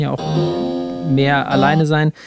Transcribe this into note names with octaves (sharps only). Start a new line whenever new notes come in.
D#2 D#3
F2 F3
G2 G3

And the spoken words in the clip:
ja auch äh, mehr alleine sein.